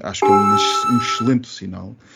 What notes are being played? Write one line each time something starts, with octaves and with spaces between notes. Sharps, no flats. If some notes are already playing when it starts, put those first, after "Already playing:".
D4 G4 G#5 E6